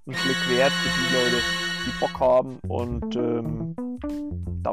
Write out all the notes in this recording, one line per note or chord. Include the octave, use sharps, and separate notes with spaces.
F3 C#6 E6 F#6 G#6 A#6
F#2
C#2
A3
D#4
D#3
E3
B3
D4
F2
F2